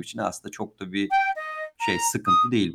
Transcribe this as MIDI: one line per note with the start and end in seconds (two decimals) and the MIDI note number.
1.09 1.29 79
1.37 1.64 75
1.80 2.07 82
2.25 2.44 87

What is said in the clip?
için aslında çok da bir şey sıkıntı değil